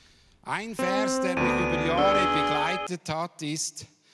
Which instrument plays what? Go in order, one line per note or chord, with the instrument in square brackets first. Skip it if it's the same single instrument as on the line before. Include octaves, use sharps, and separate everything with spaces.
[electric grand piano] C4
[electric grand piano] D2 B3 [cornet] D4 [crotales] D7 D#7
[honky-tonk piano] D4 [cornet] G#4 [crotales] E6 G7